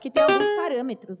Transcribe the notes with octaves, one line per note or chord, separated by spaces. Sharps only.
D#5
G4
G#4